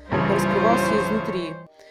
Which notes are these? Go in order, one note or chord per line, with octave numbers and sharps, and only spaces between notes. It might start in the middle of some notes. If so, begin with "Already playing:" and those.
A#1 G2 C#3 E3 G3 F4 C5 C#5